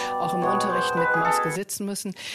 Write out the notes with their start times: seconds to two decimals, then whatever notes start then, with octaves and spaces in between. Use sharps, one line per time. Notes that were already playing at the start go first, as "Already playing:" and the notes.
Already playing: B2 G3 B3 D5
0.42 B2 G#3 B3 C#5
0.70 C5
0.97 B4
1.14 G#4
1.25 A4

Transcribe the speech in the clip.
auch im Unterricht mit Maske sitzen müssen.